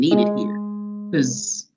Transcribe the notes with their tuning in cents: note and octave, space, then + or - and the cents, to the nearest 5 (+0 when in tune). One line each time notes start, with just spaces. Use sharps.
G#3 -5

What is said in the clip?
needed here. Because